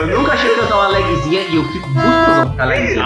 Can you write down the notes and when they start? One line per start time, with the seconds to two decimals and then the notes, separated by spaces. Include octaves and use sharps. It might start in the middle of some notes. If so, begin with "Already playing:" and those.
0.16 C#5 C6
1.27 F4
1.96 E4 F4 F5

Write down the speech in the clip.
Eu nunca achei que ia usar uma legzinha e eu fico gostosão com a legzinha.